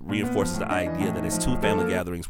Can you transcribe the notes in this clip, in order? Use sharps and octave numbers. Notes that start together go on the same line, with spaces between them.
A#2
B3
F3
A2
D4 D#5
E3
A2
D#4
F3
A2
F3 A4
A#3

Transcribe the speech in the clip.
reinforces the idea that it's two family gatherings,